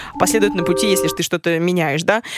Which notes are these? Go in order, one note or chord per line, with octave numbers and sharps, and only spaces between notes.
C#4 D4
D#4 G4 C5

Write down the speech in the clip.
последуют на пути, если ты что-то меняешь, да.